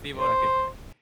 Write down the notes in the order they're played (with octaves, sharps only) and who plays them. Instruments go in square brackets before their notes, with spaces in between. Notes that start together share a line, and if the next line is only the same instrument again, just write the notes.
[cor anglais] C5